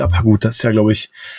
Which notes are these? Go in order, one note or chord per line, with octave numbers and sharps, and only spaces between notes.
F2